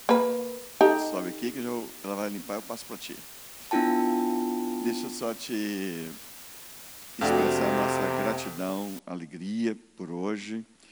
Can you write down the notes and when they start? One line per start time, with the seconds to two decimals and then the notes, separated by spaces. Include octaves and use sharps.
0.09 A#3 B4
0.81 D#4 G4 A4
3.71 B3 D4 E4 F4 G5 A5
7.21 F2 C3 A3 D4 F#4 F5 G5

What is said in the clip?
Sobe aqui que já, ela vai limpar, eu passo para ti. Deixa eu só te expressar nossa gratidão, alegria por hoje.